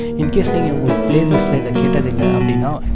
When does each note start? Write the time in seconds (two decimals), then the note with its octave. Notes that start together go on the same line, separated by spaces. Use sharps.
0.23 E2
0.44 B2 G#3 B3
0.67 C#3
0.88 E3 A3 C#4 E4
1.10 D#3
1.31 G3 B3 E4
1.54 B2
1.75 F#3 A#3
1.98 E2
2.19 B2 F#3
2.41 B2